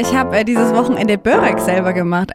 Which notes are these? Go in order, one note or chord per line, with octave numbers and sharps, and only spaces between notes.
F2 F4
E3 F#3 C#4
A2 F3 G3 D#4 E4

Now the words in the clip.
Ich habe äh, dieses Wochenende Börek selber gemacht.